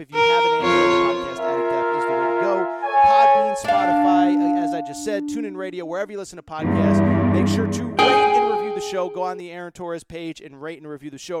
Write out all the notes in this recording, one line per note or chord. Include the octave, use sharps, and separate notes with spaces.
A#4
F2 F4 C#5
F4 A#4 E5 F5 G#5
A4 C#5 G#5
D4 F5
E2 G2
G#4 G5 G#5